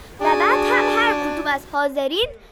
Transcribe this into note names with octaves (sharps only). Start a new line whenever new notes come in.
D4 F#4 G#4 G#5 A5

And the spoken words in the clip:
و بعد هم هر کدوم از حاضرین